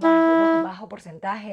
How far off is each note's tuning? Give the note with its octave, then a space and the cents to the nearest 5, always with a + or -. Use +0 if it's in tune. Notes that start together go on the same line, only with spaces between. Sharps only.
E4 -15